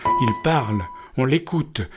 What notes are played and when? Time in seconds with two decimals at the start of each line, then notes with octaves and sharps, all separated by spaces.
0.05 B5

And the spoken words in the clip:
Il parle, on l'écoute,